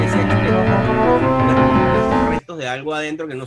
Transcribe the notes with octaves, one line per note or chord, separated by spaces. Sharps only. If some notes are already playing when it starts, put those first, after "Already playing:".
Already playing: A1 F#3
G2
A1
F#3 A3
B1 G3
B2 A3
A3
B3 E4
C3 C4
E1
D2
F#3
A3
E2